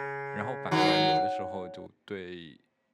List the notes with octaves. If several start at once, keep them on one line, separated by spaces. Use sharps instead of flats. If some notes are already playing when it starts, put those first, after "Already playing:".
Already playing: C#3
D#3 F#3